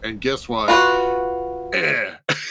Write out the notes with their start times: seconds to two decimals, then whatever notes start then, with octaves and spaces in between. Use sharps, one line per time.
0.68 F4 F#4 B4